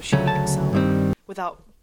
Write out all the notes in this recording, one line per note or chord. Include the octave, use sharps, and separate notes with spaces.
D2 C#3 F#3 A3 C#4
A5
G2 D#3 G3 C4